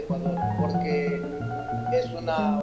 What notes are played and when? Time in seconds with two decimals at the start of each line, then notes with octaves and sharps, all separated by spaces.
0.10 F3
0.26 F3 F5
0.37 G#5
0.42 G#2 F#5
0.50 A#5
0.58 F3 G#5
0.74 F3 F#5
0.90 F3 F5
1.07 F3 F5
1.23 D4 F5
1.33 F#5
1.40 A#2 F5
1.51 F#5
1.56 D4 F5
1.68 A#2 F#5
1.78 F5
1.86 A#2 F#5
1.96 F5
2.05 A#2
2.21 A#2
2.38 G#3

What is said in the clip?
Ecuador, porque es una